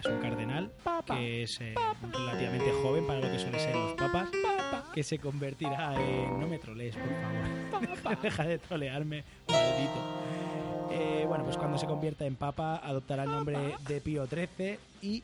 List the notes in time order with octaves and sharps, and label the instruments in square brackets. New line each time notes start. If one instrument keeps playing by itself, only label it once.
[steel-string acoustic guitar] F#3 A#3 D4 [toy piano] C5
[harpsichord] C4
F#2
C#3
F#2
D#3
E3
F4
G4
C#4
[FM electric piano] F5 C#6 [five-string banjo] G#5
[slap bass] A#1 [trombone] G2 [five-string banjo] E4 B4 [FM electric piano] A#5 C#7
[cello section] A2 E3 C4
[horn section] D#3 F3 [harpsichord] A#4 E5